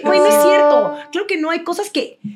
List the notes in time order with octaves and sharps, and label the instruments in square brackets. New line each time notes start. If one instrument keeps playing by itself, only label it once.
[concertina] D4